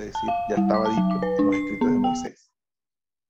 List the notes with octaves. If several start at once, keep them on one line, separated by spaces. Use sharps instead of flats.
A5
F5
G3
D6
A5
F#3
D6
B4
D4
C7
B3
G5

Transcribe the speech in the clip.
decir ya estaba dicho en los escritos de Moisés.